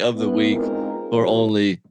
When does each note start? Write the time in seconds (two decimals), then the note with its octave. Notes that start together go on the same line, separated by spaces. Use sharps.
0.14 B3 E4
0.49 G#3 C4 D#4 F4 A#4
1.13 B2 E3 G3 F#4 A4 C#5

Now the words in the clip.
of the week for only